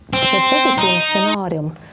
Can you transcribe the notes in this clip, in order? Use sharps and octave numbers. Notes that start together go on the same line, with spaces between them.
C4
D#4